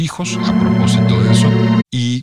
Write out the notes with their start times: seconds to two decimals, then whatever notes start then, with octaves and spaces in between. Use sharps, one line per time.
0.20 A#2 F#3 A3 C6
0.68 C6
1.16 A#5